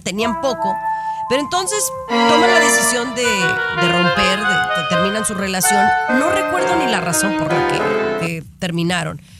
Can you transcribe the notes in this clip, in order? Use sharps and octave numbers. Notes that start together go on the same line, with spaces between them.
E4
A5
C6
C5
A#3 C#4 B5
E4 D5
B4
F#4
A#4
F4
C5
G#4
F#5
D#5
C5
A4 F#5
D4 C5 D#5
E3 F#3 A#4 C5
D#4
F3 G3 B3 C#4 D#4 F4
F2 D3 G#3 A4 C5 E5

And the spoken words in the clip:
Tenían poco. Pero entonces toman la decisión de, de romper, de, terminan su relación. No recuerdo ni la razón por la que, que terminaron.